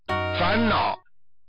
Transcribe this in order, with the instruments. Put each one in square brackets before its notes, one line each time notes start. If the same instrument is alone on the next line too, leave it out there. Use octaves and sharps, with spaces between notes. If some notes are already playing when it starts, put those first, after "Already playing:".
[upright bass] F#2 [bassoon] D#4 [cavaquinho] F#4 [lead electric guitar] A#4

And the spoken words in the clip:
烦恼